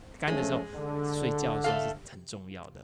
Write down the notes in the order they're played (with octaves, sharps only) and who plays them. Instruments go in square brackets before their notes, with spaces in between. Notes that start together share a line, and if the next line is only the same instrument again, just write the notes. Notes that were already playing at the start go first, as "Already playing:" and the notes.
[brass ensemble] F3 A3 C#4 [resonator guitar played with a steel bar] G#3
[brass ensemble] D3
[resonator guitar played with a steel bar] A3 A4 F5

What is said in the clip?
肝的时候。睡觉的时候是很重要的。